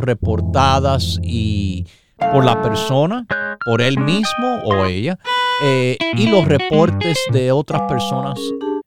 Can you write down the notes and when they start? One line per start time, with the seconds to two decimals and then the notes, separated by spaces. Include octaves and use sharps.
0.22 F2 G#2 E3
2.21 C2 F#2 A3 F5
3.31 G#3 C#5 F#6 G6
3.61 F6
3.97 G#3 C#4 D4
4.23 D#5 G5
4.71 F4 G#4 D#5 C6
5.26 B4
6.01 E4
6.13 A#2
6.27 E4
6.43 F#2
6.59 F#4
6.73 G#3
6.87 G2
7.01 G#4
7.16 C5
7.29 A#2
7.71 G3 B4 F5 G#5 D6
8.35 C#4 G#4 A#4
8.61 D4 G4 G#4 A5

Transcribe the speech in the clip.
reportadas y por la persona, por él mismo o ella, eh, y los reportes de otras personas